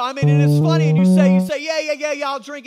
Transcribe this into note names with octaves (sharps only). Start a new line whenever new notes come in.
D3
D#3
F#3